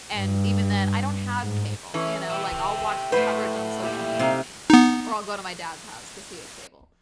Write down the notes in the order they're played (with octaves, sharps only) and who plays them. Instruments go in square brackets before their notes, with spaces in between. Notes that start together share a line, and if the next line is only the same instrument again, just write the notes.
[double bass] G2
G#2
[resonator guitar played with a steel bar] E3 [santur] A3 [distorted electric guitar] C#4
[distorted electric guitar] G4 E5
[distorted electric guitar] A2 [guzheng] A3 C5 [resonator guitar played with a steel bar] B4 [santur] F#5 E6
[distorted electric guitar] A#2 G3 [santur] E4 G4 D5
[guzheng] C3 F5 [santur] D#4 E4
[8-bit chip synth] B3 D#4